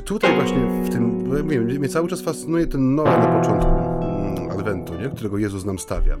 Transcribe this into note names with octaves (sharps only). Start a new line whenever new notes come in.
F#3 B3 F#4 G#4 A#4 C5
B2 E3 F3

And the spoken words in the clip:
tutaj właśnie w tym, bo ja mówię, mnie cały czas fascynuje ten Noe na początku mm, Adwentu, nie? którego Jezus nam stawia,